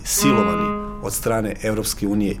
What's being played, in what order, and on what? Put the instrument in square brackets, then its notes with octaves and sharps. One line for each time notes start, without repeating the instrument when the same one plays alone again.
[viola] G#3